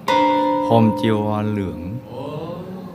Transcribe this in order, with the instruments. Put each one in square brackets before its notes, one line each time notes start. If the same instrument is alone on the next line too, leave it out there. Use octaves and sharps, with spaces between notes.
[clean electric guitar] D4 C5 [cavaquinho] B4 A#5 B5